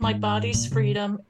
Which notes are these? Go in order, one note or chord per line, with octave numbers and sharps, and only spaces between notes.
G#2
A#2
C3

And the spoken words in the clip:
my body's freedom,